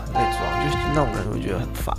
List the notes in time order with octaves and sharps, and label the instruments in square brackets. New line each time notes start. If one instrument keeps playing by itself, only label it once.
[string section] F4 [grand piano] G5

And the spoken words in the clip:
在装，就是那种人会觉得很烦。